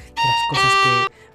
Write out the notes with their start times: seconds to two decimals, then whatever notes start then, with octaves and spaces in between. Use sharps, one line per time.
0.17 A#5
0.53 G4